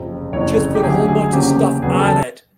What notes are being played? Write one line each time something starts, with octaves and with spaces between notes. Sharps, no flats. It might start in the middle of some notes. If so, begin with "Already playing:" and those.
Already playing: F#1 F2 C3 F3
F#1 F2 C3 E3 C#5
G4
D2 D3 F#3 A3 G#4
G#4
E2 C#3 F3 A#3 C#4 G4
E1 E2 C#3 F#3 B3 G#4
A4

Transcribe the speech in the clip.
just put a whole bunch of stuff on it